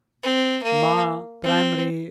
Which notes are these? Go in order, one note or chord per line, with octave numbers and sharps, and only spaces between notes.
C4
A#3
C4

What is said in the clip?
मां प्राइमरी